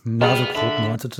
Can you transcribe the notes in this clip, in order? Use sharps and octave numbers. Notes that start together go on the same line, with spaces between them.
G3 B3 G#4 D5 D#5 F6
D3 E5 B5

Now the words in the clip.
Na, so grob 19.